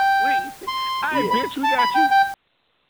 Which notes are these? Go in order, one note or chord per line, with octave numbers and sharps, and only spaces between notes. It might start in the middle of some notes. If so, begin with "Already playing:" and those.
Already playing: G5
C6
B5
B5
A5
B5
G5
G5